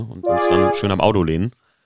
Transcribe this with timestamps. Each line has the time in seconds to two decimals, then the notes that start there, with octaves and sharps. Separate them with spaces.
0.23 F4
0.26 D5
0.29 G#4